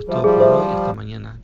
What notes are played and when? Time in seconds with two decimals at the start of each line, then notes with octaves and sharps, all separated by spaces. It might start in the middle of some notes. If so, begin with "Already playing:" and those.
Already playing: G#4
0.08 F3 G3 C5 E5
0.24 F3 G3 G#4
0.40 C5 E5